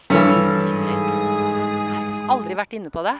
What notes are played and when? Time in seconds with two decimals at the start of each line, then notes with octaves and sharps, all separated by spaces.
0.10 G2 E3 G3 A4 C#5
0.72 G#2 G#4